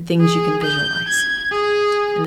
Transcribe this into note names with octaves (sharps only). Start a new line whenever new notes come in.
G#4
G6
G#6
G#4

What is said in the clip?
things you can visualize and